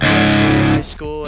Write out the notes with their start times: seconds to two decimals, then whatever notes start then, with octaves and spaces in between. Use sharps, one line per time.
0.02 C#2 G#2